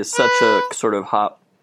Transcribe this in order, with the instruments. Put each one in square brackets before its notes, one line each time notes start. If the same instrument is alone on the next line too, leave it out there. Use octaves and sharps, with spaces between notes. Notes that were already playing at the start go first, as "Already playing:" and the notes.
[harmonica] B4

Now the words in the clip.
is such a sort of hot